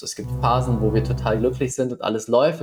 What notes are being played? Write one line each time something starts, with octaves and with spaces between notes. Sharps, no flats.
C2 B2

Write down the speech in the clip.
Es gibt Phasen, wo wir total glücklich sind und alles läuft.